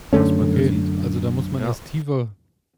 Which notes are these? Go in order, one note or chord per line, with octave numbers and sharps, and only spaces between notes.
F#2 D3 A3 C#4